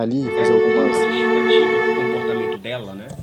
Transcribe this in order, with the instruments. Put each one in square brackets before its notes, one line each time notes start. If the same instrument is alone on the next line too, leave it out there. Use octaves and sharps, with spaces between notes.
[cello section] A#3 F#4 A4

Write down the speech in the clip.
ali, fazer é, não algumas. Tem uma justificativa pro comportamento dela, né?